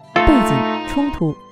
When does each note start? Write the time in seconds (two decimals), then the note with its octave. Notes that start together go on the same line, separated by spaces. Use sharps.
0.16 A3 D#4 F4 A4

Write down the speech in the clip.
背景、冲突、